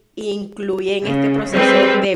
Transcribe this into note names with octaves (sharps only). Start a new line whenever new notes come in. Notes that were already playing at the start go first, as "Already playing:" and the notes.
C#3
G3 G#3 C4 B4